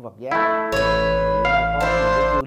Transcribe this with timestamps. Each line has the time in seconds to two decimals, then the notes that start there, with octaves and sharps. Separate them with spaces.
0.31 A3 E4
0.72 A1 B4 C#5
1.45 F5
1.81 D4 E4 C5